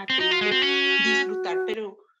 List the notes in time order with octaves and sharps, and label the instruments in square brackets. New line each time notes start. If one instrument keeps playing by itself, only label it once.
[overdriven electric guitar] C4
[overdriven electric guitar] D#4 [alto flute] F#4
[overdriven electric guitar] F4
G#3
C4
C#4
[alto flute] F#4